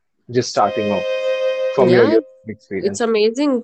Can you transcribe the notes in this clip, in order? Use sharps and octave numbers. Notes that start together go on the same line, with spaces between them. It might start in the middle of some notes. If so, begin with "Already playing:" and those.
C5 D#5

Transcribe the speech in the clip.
just starting out from your yeah. years of it's amazing.